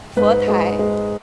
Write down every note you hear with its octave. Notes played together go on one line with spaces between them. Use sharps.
G#2 B4
G#3
G#3